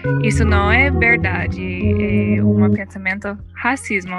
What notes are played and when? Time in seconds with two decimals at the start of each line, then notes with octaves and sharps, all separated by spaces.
0.04 C#3 B4
0.34 E2
0.44 G#4
0.49 F#4
0.63 E2
0.92 E3
1.22 F#2
1.51 F#2
1.81 G#3
2.09 G#2
2.38 G#3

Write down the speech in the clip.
isso não é verdade, é um pensamento racismo.